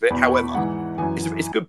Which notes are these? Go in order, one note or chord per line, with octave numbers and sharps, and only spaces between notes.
E2 B2 B5
C#6
B5
G#2 E3 F#5
F#2 E3 G#5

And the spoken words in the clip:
of it. However, it's a, it's a good